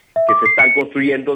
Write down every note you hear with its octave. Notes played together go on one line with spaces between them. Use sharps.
E5
D6
C7
C#7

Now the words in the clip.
que se están construyendo